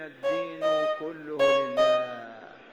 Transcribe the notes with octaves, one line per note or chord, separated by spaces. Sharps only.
C#5
D#5
C#5
D#5